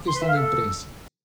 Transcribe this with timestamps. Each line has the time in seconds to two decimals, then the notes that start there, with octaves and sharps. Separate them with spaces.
0.08 C6
0.15 B4
0.22 E5
0.28 F5
0.35 A4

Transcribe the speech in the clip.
questão da imprensa.